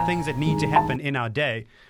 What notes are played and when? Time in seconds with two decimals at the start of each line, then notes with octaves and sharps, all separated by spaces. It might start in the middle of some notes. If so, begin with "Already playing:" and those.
Already playing: A2 G#5 A#5
0.46 G2 D#3 G#3
0.76 A5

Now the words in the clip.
of things that need to happen in our day.